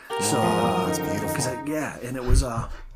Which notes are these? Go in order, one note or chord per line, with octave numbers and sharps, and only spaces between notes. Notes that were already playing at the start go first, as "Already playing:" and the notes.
G4 A#4
E2 F3 D#6
F#2 D3 D#3 D#4